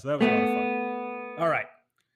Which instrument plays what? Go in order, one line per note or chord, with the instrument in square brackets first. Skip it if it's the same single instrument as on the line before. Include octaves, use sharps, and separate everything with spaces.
[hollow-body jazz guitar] A3 B3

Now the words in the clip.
So that was a lot of fun. All right,